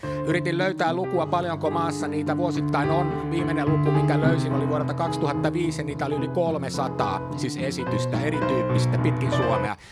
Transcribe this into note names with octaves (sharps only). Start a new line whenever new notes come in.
D2 C5
D2
D#3
C3
G4
G1 G#4
G1
G4
D3 G#4
G2
D3
D2
D2 G4
D3
D2
D2
G4
D#3 G#4
C3
F1
F1
D#3 G#4
D#2
F1
F1
G#4
C3 B4
F2
F1 B4
G#4
F1 B4
D3
F2
B4
B2 C5
B1
B4
B1 C5
B2
F1
F1
D5
C5
B4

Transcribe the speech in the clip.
Yritin löytää lukua, paljonko maassa niitä vuosittain on. Viimeinen luku, minkä löysin, oli vuodelta 2005 ja niitä oli yli 300, siis esitystä, erityyppistä, pitkin Suomea.